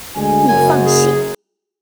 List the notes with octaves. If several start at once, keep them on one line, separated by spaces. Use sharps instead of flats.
D2 G#3 G#5
F#1 F#2 G#5
G#4